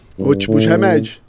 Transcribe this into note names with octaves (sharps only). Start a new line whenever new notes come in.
G2
A2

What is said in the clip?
Ou tipo os remédios.